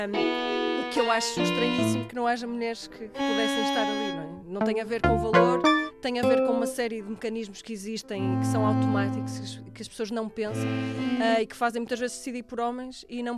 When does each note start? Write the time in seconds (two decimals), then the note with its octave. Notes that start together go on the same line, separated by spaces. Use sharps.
0.14 B3 E4 F#4 G#4
0.97 A#3 A#4 F5
1.37 F3 D4 F4 B4
1.78 A2 E4
3.16 C#4 G#5
4.61 A3
5.04 D2 F4
5.33 F3 F4 B4 C#5
5.64 D#4 D6 A6
6.23 C4
8.17 A2 C4
10.48 A2 C4
10.98 B3 C4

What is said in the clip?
O que eu acho estranhíssimo que não haja mulheres que, que, pudessem estar ali, não é? Não tem a ver com valor, tem a ver com uma série de mecanismos que existem e que são automáticos, que as pessoas não pensam uh, e que fazem muitas vezes decidir por homens e não